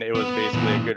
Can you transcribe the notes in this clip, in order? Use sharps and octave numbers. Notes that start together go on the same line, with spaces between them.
B3
A#2 E3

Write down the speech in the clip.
it was basically a good